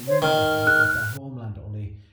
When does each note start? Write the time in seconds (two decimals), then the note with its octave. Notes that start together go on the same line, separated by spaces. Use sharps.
0.07 C5 C#5
0.22 D#3 F6
0.67 F#6